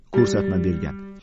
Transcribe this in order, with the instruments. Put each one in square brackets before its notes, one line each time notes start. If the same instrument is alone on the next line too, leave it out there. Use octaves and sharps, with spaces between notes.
[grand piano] G3 A6